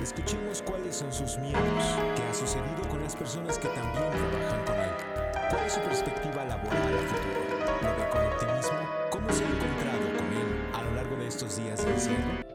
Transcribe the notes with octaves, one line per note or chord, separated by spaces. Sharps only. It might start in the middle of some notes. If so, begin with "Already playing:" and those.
Already playing: G2 A#3 B3
G#3
G#2 E3 G#3 A#3
E4
G#4
A#4
B4
D#5
G2 E3 G3
D#5
E5
G5
E5
A#4
G#4
G#4
G4
G2 D#3 G3 E4
B4
A#4
A#4
B4
D#5
C#5
E5
E5
D#5
C#5
D#5
B4
G2 D#3 G#3 C#4
C#4
B3
A#3
G#3
A#3
G#3
G#3
B2 G3 A#3
B3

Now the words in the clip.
Escuchemos cuáles son sus miedos, qué ha sucedido con las personas que también trabajan con él, cuál es su perspectiva laboral a futuro, lo ve con optimismo, cómo se ha encontrado con él a lo largo de estos días de encierro